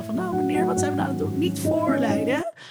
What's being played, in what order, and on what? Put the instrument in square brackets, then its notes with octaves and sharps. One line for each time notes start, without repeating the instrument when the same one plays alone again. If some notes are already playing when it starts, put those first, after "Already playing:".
Already playing: [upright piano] A2 E5
F#3 A3
A2 F#4 F#5
F#3 A3 F#4 F#5
G#2 F#4 F#5
D#3 F#3 C#4
G#2
D#3 F#3 C#4
A2 D#4 D#5
E3 A3 C4 C#4 D#4 C#5
A2 D#4 D#5